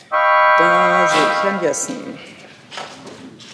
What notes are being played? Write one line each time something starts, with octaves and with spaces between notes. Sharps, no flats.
D#5 F5 G5 B5 C#6 E6